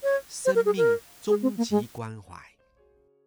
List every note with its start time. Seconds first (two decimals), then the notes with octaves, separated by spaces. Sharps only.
0.03 C#5
0.45 C5
0.55 A#4
0.66 G#4
0.77 A#4
1.29 G#4
1.43 C4
1.57 A#3
1.71 G#3